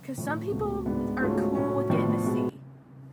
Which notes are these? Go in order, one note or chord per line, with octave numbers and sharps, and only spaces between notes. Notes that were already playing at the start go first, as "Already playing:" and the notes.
A2 F3 A3
C#2 B2 F#3 A3
G#2 G#3 B3 D4
G#2 F#3 A3 C#4 F4
A2 F#3 A3 C#4
A2 F3 B3 D4
B2 G#3 B3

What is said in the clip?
because some people are cool with getting a c